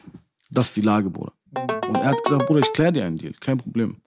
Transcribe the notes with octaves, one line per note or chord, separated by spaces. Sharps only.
C4
A3
F#4
C4
A#4
F#4
C#5
A4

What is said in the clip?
Das ist die Lage, Bruder. Und er hat gesagt, Bruder, ich kläre dir einen Deal, kein Problem.